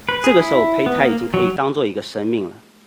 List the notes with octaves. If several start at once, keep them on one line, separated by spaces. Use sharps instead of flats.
B4
G#4
E4
B3
A#3
F#3